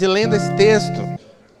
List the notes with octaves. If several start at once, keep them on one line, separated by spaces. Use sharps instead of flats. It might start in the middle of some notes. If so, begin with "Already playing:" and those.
C#3 F3 F4 D5 F5